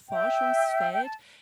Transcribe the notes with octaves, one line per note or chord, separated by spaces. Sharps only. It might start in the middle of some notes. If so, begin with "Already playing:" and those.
E5 G5
G5
A5